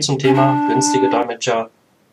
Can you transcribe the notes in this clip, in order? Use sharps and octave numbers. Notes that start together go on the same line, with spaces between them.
C#4
D4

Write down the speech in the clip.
zum Thema günstige Dolmetscher,